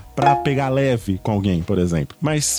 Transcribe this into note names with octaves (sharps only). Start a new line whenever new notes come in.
F4 G#5